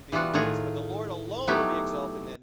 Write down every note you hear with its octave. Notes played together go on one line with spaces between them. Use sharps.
E3 G3 B3 F4 F#4
A2 D#3 F4 G#4 F#5 A#5
F#3 A3 B3 D#4 E4 G4